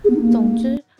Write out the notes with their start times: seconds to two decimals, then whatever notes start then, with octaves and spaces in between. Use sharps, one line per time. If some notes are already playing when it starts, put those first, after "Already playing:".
0.04 G#4
0.10 B3
0.16 D#4
0.21 A#3